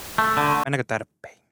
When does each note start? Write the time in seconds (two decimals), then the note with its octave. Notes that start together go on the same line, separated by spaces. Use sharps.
0.18 A3
0.37 D3